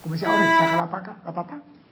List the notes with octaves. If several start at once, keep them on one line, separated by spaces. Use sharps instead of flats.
E4 B5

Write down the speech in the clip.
Como decía ahora, saca la, paca, la pata,